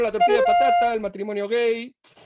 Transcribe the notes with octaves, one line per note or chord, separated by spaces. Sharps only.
F5
G#4
C5
F5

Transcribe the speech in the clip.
la tortilla de patata, el matrimonio gay,